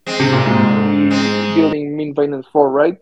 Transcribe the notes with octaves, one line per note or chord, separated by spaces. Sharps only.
G#3 C4
C3
A#2
G#2
G#3 C4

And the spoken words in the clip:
what are we building Mean Finance for, right?